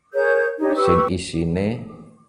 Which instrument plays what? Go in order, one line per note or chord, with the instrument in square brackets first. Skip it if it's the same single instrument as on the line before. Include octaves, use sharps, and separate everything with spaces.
[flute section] G#4 A#4 C#5 G6
D4 D#4 G4 C#5
G4 B4 C#6 E6